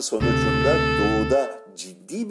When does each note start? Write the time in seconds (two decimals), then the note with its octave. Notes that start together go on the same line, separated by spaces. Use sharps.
0.21 D2 C3 A4